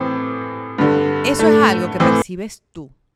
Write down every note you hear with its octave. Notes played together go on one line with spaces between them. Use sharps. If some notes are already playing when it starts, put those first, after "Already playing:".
Already playing: A2 E3 C4
G2 D3
A3
A2 E3 C4